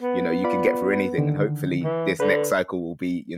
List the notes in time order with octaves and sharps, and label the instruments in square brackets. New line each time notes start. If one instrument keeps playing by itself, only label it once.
[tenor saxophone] B3
[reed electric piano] F4 D5 B5
D3 D#3
[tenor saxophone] E3
[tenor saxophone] D3 [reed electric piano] B4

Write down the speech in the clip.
you know you can get through anything and hopefully this next cycle will be you